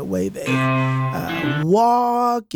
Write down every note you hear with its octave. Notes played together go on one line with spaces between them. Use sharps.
C3
E3
D3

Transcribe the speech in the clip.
the way they uh, walk